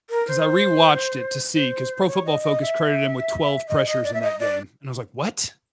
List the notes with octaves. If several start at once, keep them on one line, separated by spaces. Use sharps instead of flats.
A#4
C5
C5
C#5
D#5
D#5
E5
D#5
D#5
D5
E5
D#5
D5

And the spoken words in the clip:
because I rewatched it to see because Pro Football Focus credited him with 12 pressures in that game, and I was like, "What?